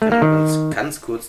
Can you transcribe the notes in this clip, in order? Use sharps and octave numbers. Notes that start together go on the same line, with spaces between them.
A3
A#3
D#3